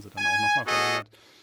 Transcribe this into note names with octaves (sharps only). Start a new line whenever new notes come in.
G#5
B3 F#4 G#4 A4 D#5